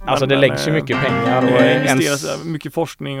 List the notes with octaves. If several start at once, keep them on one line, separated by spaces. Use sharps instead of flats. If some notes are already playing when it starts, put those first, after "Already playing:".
Already playing: G3
C3 F3 G#3 C4
A#3
C4
C4
C4